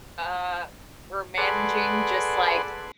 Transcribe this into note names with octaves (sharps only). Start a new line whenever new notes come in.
G#4 A4 B4 D5 F#5 C6